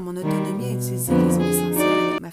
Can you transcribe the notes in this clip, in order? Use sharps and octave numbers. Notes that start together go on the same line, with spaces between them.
D#3 G3
B2
F2 D3 B3
G#4
D#4 F#4 D5